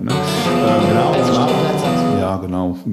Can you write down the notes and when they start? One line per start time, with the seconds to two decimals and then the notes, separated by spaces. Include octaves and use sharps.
0.10 F#2 D3 F#4
0.28 E4
0.37 A#3
0.45 E2 C#3 E3 F3
0.56 E3
0.67 F3
0.79 D2 C#3 E3
1.13 C2 B2
1.48 D#2 D3 F#3
1.83 E2 C#3 E3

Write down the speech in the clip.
Ne? Äh, genau, also klar. Stellplatzsatz. Ja, genau.